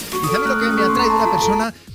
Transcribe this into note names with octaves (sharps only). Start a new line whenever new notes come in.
F#4 C#6
D#6
A4
F6
A3 F#6
C#4 D#6
A4 C#6
C6
A#3
A#5
A#3 A5
A#5
F4 A5
A4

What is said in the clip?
Dice, a mí lo que me atrae de una persona